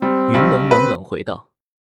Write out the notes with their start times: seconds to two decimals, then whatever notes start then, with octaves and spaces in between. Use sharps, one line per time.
0.02 G3 C4
0.34 B1 G3
0.71 C4 B4